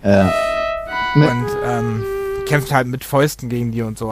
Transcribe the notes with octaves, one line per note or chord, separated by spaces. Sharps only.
D#5 E5
F#5 B5
G#4
G4